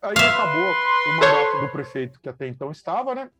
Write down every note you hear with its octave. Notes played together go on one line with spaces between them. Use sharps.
B4 E5 F5 C6
A4 C5 C#5